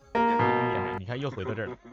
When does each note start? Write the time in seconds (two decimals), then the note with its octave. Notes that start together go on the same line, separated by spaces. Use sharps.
0.15 A#3
0.39 B2